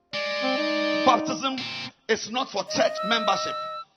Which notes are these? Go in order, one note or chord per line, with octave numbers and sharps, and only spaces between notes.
G#3 D5
C4
D#4
A#2 C4
D#5
E6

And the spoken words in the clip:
Baptism is not for church membership,